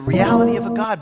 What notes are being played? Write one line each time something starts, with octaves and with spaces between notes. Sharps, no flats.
C3
F#3
A#3
E4
A#3